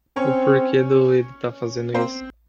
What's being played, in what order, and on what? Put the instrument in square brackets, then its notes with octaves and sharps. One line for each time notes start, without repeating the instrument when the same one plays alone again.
[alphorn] C4 [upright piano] C#4 C#5
[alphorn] A#3 [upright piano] C4 C5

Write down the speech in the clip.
O porquê do ele tá fazendo isso.